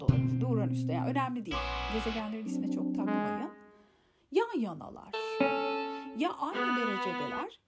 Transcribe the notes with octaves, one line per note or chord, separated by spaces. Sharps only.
B2 C4
A#1 F#3 B3 C#4 E4 C6 D6
F#3 C4 D4
G#3
A4
C#4
B3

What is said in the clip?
da olabilir de Uranüs'te yani önemli değil. Gezegenlerin ismine çok takmayın. Yan yanalar. Ya aynı derecedeler